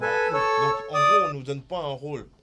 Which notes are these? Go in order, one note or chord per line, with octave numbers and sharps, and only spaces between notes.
A4 B4 G#5
A4 C#5 E6
D5 D#6